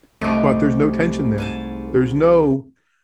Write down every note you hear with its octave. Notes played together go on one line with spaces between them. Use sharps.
C2 A3 D#4 G4 D#5 D7
G#2 G#5 A5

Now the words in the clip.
But there's no tension there. There's no